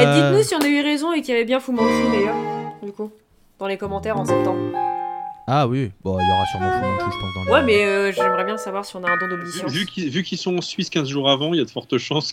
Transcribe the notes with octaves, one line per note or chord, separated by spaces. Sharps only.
D#2 A#3 D#4 C5 B5 D6
D#3 A#3 G#4
E2
D3 A#3
A2 F3 D4 G4 C5
G5 G#5
G#5
G5
F#4
C5
F4
C#6
C#5
D#5
B4 D5 D#5 A5 E6 A6
D#6 F#6 A6 A#6 D7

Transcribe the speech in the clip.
Et dites-nous si on a eu raison et qu'il y avait bien Fu Manchu d'ailleurs, du coup, dans les commentaires en septembre. Ah oui, bon, il y aura sûrement Fu Manchu, je pense, dans les. Ouais, mais euh, j'aimerais bien savoir si on a un don d'omniscience. Vu, vu qu'ils sont en Suisse 15 jours avant, il y a de fortes chances